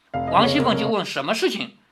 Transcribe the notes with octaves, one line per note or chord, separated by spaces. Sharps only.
F1 F5
D#5
F2 C#3
C#5
F1 A#4
A#4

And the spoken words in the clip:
王熙凤就问什么事情。